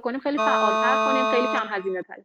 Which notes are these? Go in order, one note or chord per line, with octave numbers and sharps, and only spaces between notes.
A3 D#6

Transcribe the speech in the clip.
کنیم خیلی فعالتر کنیم خیلی کم هزینه تر.